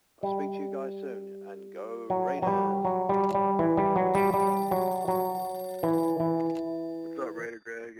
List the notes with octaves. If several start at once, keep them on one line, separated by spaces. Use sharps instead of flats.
G3
F#3
F#3
G3
F#3
G3
G3
E3
G3
F#3
G3
G3
F#3
F#3
E3
E3